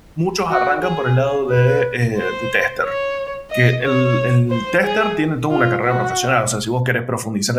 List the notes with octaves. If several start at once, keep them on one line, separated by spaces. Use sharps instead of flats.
F#4
G#4
B4
C5
C#5
D#5
C#5
C5
G#4
F4
F#4